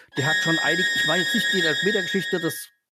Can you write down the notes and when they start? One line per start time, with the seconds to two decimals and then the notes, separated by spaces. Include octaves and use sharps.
0.18 G#6 A#6